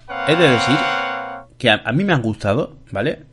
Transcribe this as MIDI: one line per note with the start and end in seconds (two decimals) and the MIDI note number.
0.10 1.40 58
0.10 1.40 60
0.10 1.40 71
0.10 1.40 73
0.10 1.40 77
0.10 1.40 78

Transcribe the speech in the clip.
he de decir que a, mí me han gustado, ¿vale?